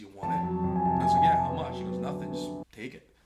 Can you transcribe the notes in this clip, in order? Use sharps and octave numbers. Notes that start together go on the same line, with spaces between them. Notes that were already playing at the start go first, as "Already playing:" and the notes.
F2 A5
F#3
F2
G#5
C3 A5
G#5
C3
G#5
C3
A5
B3
F#3
B3
D3
B3